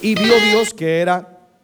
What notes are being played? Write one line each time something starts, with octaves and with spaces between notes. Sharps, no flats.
D#5
G4
G#4